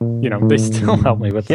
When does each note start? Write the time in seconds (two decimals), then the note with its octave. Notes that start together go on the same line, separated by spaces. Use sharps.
0.01 A#2
0.42 A2
0.82 G#2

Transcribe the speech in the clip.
you know they still help me with them.